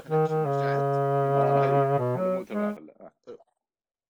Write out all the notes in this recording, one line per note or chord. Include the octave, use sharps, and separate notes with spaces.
D#3
D#3
C#3
B2
F#3
G#3